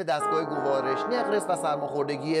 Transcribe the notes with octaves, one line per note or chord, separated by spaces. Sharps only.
A1 G#2 D#3 A3 G#4
F#4
G#4
C#4
D#2 D#3 F#3 A3 C#4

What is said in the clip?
دستگاه گوارش نقرس و سرماخوردگی